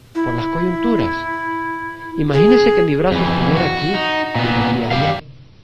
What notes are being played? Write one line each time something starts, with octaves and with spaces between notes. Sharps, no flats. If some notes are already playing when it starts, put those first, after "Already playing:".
E4
G#4
F2 E3
F#4
D#4
A#2 B3
G4 F5